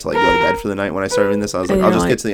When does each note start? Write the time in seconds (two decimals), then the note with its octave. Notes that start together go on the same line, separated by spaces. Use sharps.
0.15 A#4
1.10 B4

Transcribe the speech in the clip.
to like go to bed for the night when I started reading this. I was like, I'll just like- get to the